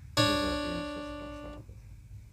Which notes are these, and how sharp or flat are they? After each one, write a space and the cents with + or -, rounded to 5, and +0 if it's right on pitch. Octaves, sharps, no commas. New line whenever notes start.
D4 +0 C#5 -5